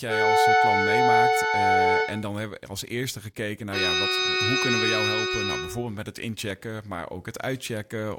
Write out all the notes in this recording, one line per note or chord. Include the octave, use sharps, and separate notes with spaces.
A4 F#5
F#4 D#6